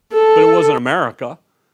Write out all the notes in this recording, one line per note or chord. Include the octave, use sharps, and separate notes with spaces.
A4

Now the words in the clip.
but it wasn't America,